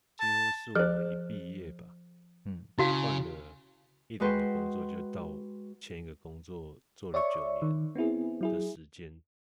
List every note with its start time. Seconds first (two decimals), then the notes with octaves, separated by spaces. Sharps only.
0.20 A5
0.75 F3 G#4 C5
2.78 C#3 E4 F#4 F5
4.20 G#3 F#4 B4 G5 C6
7.14 C#5 D5 E5 C#6
7.62 D#3
7.95 B3 C4 E4 G#4
8.41 F#3 E4 G#4